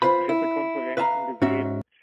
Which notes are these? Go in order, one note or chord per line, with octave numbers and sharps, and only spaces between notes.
F4 B4 C5 B5
E4
B4 E5 F5 A5 A#5
G#2 C#4 F#4 E5